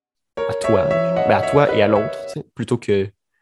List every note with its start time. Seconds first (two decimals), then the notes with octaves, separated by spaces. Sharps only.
0.37 A#4 C#5
0.64 C#5 E5
0.91 C#5 E5
1.16 D#5 F#5
1.43 C#5 E5
1.69 B4 D#5
1.95 C#5 E5